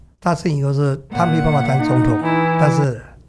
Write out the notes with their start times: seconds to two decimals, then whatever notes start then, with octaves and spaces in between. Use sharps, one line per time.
1.10 A#2 F#5
1.80 D#4
2.22 E3 E4